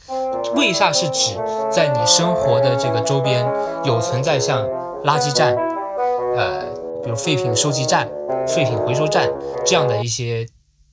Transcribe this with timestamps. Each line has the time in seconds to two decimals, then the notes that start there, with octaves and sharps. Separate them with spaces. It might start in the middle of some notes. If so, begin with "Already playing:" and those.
0.09 C4
0.31 A#2
0.51 E4
0.72 G3
0.94 C4
1.14 A#2
1.36 A3
1.57 C#3
1.77 D4
1.99 F3
2.20 A3
2.41 C#3
2.61 C#4
2.82 E3
3.03 E3
3.24 G#3
3.45 C#4
3.66 E3
3.87 F3
4.08 C#2
4.29 C#2
4.50 C3
4.71 F3
4.92 C#2
5.13 B3
5.34 B2
5.56 E4
5.76 G3
5.98 B3
6.18 B2
6.39 F#3
6.60 E2
6.81 E2
7.02 C#3
7.23 F#3
7.43 E2
7.65 D#3
7.86 D2
8.07 D2
8.28 C3
8.48 D#3
8.69 D2
8.90 G#3
9.12 C#2
9.33 C#2
9.53 B2
9.75 G#3